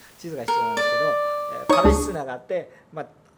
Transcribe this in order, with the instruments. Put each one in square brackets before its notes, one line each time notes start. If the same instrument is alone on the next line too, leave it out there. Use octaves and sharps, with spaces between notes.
[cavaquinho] A#4
D5
[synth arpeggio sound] D#4 C#5 [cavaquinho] C#6 D#6
[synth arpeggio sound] C#2 D4 G#4